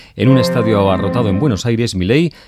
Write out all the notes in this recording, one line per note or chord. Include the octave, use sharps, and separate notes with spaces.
C3 F3 C4 C5
G#2 F3 C4